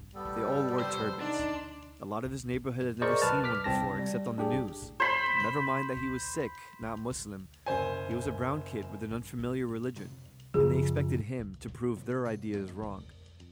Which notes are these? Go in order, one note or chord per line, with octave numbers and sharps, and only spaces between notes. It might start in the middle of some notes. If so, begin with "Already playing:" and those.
G3 B3 A4
C5
D4 D#4 D5 A5 C6
G#4 A#4 C5 D5 D#5 C#6
B1 B4 A5 F6 A6
D6 F6 B6
C2 C4 A5 A#6
G3
D4 G4 G#4
C5 B5
F#1 C5 G#5
F#2 C#3 F3 G#4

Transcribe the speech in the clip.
They all wore turbans. A lot of his neighborhood had never seen one before except on the news. Never mind that he was Sikh, not Muslim. He was a brown kid with an unfamiliar religion, and they expected him to prove their ideas wrong.